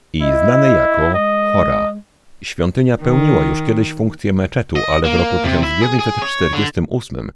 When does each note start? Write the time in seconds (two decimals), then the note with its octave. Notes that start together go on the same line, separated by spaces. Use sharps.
0.21 E4 D#5
1.14 G#3 D#5
3.02 D#3
4.76 D#5
5.05 A#3
5.44 C3
5.63 E4
5.82 G#4
5.99 G#4
6.22 C#5
6.53 D3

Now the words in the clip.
i znany jako Chora. Świątynia pełniła już kiedyś funkcję meczetu, ale w roku 1948